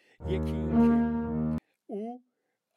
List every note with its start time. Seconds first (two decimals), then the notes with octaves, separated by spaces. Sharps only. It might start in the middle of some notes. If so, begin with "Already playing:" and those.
0.22 D#2
0.72 A#3
1.23 D#2